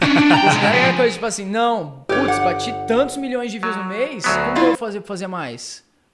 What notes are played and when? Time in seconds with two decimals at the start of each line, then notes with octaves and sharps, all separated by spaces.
0.03 C#4 D4
0.18 D4
0.34 G5 A#5
0.52 C3 G#3
0.74 F3 G#4
2.09 G1 G4 C#5
2.28 F#5
3.63 F#3
4.24 D2 F#3 B3
4.55 E4 F4 D5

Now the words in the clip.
tipo assim, não era aquela coisa tipo assim, não, putz, bati tantos milhões de views no mês, como que eu vou fazer pra fazer mais?